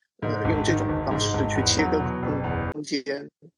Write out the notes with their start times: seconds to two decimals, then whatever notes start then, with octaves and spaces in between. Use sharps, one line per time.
0.22 G#2
0.45 G#1
0.67 D#3
0.89 G#1
1.11 G#2
1.34 G#1
1.55 E2
1.78 F#3
1.99 B2
2.22 F#1
2.44 E2